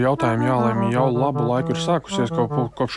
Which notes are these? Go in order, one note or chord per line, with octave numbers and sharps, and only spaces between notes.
E4
D4
A3
G3
D3
D3
D3
E3
G3
E3
D3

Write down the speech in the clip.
jautājumu jālēma jau labu laiku ir sākusies, kopš